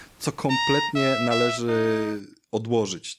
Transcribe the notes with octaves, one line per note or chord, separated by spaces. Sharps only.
A#5
E5
E5
D#4